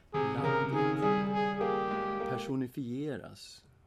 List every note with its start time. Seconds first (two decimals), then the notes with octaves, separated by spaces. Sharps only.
0.13 C3 G#4
0.37 C#3
0.43 C3 A#4
0.73 D#3 G#4
1.02 G3 G#4
1.32 G#4
1.61 A#3 G4
1.91 G#3
2.20 A#3